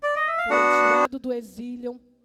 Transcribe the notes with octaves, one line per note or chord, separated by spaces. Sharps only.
D5
D#5
E5
F5
B3 D4 F#4 F#5